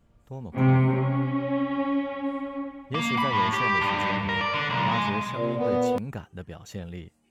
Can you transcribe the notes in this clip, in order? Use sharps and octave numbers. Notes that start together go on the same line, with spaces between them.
C3
C#4
A#3
B5
A2
G4
G2
A#4
D5
D3
B1
G#3
A#2
B3